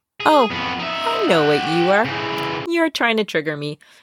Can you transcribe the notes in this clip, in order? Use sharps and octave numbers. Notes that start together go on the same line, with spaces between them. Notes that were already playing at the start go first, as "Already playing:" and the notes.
G#4
F2 B3
D#4 E5
G4 F#5
C#3 E3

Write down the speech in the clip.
oh, I know what you are. You're trying to trigger me.